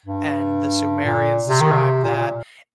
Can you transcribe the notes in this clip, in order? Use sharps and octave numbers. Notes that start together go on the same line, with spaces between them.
G2
A#2
C3
D#3
C3
A#2
A#2